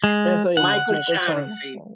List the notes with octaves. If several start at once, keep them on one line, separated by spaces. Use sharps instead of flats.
G#3
F#5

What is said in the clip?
Eso Michael, Shannon, sí.